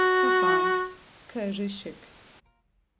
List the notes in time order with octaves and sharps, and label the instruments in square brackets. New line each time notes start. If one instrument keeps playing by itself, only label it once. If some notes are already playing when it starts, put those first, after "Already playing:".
Already playing: [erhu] F#4